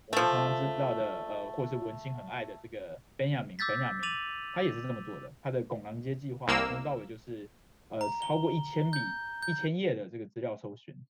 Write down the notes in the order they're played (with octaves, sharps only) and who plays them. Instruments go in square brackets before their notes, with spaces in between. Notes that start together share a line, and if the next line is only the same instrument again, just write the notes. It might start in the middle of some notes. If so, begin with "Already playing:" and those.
[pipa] F3 A3
[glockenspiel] D6 E6 G6 A6 B6
D6 A6 D#7 F7 F#7
[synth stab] C2 A#3 E6
[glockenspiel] A#5
G7
G6
G6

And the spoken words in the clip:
我们常常知道的，呃，或者是文青很爱的这个本雅明，本雅明，他也是这么做的。他的拱廊街计划从头到尾就是呃超过一千笔、一千页的这个资料搜寻。